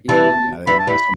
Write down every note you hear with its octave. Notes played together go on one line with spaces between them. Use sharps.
E3 G3 A5
E3 G3 B5
A5
E3 G3 B5